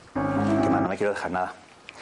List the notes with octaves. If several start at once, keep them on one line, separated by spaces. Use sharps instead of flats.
G#1 C#4
G#2
E4
G#1